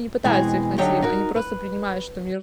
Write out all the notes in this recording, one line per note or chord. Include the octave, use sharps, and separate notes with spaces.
B2 E3 G#3 C4 G#5
D3 F#3 D#4 G4 C#5 G5
D#4 F#4 A#4
B4